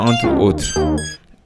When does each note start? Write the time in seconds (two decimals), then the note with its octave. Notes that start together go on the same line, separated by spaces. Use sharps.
0.07 F5
0.24 C#2
0.47 D#2
0.63 G6
0.76 D#2
0.98 G#6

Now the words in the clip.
entre autres